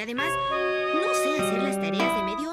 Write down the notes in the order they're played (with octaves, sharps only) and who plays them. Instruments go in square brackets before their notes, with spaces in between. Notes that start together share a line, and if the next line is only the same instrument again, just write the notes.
[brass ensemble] C3 [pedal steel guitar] C#5
[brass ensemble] C#4 F#4 [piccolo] D#5
[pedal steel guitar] G3
[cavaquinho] E4 [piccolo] D#6